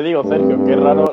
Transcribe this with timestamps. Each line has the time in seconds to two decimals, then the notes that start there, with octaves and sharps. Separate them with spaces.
0.23 G2 A3
0.38 C4
0.54 G2
0.69 G3
0.85 G3